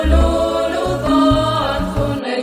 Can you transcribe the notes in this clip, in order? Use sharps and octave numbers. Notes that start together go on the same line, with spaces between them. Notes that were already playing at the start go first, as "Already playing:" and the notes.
C#2
B3
D2
B1
C#4
A#2
A#1
F#3
A#2